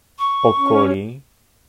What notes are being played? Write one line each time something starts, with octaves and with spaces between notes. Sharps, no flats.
C#6
C#4